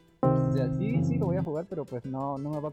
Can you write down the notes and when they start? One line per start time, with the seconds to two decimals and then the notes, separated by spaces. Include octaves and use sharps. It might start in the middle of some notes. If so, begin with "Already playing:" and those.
0.23 C#2 C3 D#3 C4
0.94 F#2 C#3 E3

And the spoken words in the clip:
O sea, sí, sí lo voy a jugar, pero pues no, no me va a